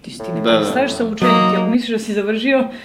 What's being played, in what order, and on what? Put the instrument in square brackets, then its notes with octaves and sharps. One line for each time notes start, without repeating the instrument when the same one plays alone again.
[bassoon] A2
[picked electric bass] F#3 [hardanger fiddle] A#3 [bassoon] D#4 [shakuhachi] D#6